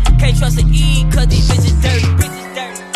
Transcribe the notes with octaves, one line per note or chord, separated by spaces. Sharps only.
B2 D#3